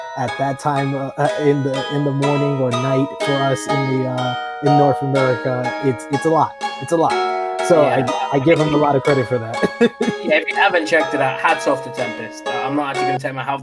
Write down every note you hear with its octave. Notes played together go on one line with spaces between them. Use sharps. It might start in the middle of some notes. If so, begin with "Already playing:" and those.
Already playing: B4 E5 A#5
C#5 G#5 D#6
C#5 G#5 D#6
B4 D#5 G#5
B4 D#5 G#5
A#4 E5 B5 D#6
A#4 E5 B5 D#6
D#4 G#4 D#5 G#5
D#4 G#4 D#5 G#5
A#4 D#5 F#5
A#4 D#5 F#5
D#4 A#4 C#5 G#5
D#4 A#4 C#5 G#5
C#5 G#5 C#6
C#5 G#5 C#6
F#4 A#4 E5 G#5
F#4 A#4 E5 G#5
B4 D#5 A#5 D#6
B4 D#5 A#5 D#6
C#5 G#5 C#6
C#5 G#5 C#6
G#4 C#5 G#5
G#4 C#5 G#5
A#4 E5 G#5 D#6
A#4 E5 G#5 D#6
D#4 G#4 C#5
D#4 G#4 C#5
F#4 C#5 F#5 C#6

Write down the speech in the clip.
at that time uh, uh in the in the morning or night for us in the uh, in North America, it's it's a lot. It's a lot. So yeah. I, I give him a lot of credit for that. yeah, if you haven't checked it out, hats off to Tempest. Uh, I'm not actually going to take my hat.